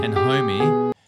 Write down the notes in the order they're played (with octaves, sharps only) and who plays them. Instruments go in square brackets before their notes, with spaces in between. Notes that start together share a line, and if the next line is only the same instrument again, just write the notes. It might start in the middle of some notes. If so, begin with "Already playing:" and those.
Already playing: [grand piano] C3 G#3 G4 G#4
G4
B2 B3 G#4